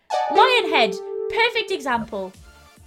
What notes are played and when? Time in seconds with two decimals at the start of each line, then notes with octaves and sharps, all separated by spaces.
0.10 D5 D#5 F#5 G#5 A5
0.35 G4 A4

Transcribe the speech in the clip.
Lionhead perfect example.